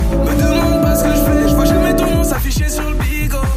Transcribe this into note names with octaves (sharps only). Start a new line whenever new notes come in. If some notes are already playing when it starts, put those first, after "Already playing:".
Already playing: A2 E3 G3
A2 C#4
D4
A2
E4
G3
D4
E3 E4
E4
A2
D4
A2 C#4
G3 D4
E4
E3
E4
A2 F#4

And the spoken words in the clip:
me demande pas que je je vois jamais ton nom s'afficher sur le bigot.